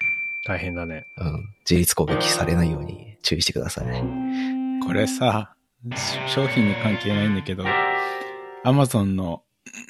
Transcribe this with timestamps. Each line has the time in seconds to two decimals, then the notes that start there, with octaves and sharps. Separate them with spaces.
0.01 D7
2.08 D#3 F3 D4 D#4
3.79 B1
4.02 C4
5.92 G2 C3
6.11 C3
6.43 A#2 C#5
6.90 F4
7.10 D3
7.65 F#4 G4 A#4 C5 D5 E5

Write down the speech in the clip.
大変だね。うん。自立攻撃されないように注意してください。これさ、し商品に関係ないんだけど、アマゾンの